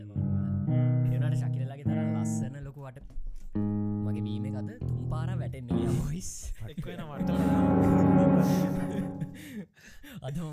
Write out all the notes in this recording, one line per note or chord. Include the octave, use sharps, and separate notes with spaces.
F#1 G2
B2 D#3
A2 D#3
G#2
E1
F2 A#2
D#2 G#2 D3 F#3 C4 C#4